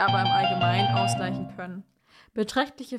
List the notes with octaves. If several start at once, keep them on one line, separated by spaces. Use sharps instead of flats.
A#2 G5
G5
C2
F5
A#2 F5
G5
A#2
F5
C2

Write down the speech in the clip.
aber im Allgemeinen ausgleichen können. Beträchtliche